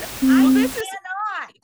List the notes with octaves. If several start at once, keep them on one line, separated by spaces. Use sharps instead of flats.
C4